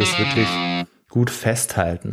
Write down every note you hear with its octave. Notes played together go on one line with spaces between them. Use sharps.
F#3
F3
C#3
F2